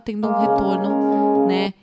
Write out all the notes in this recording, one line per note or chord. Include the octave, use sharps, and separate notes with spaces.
G#3 A#3
C#4
C#3
C#4
C#3
C#4
G#3 A#4
G#3
C#3